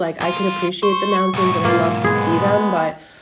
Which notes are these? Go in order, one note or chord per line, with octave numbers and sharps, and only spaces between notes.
E2 F4
C5 C#6
B1 G#2
A#3 F4
G#3 B3 G#4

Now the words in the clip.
Like, I can appreciate the mountains and I love to see them, but